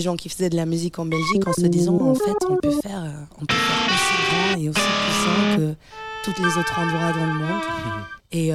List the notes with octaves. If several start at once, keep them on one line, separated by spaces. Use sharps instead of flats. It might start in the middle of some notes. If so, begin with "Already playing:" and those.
C#6
G3
C5
F3
C4
G#4
F#4
D4
A#3 A4
F#4 G4
G#3 D5
A4
D6 G6
E4